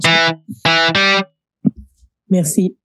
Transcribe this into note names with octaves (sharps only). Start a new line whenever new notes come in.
E3
E3
G3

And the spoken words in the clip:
soi. Merci.